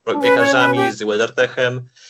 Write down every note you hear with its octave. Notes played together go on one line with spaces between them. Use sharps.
D4
C#4 B4
C#5
B4
G4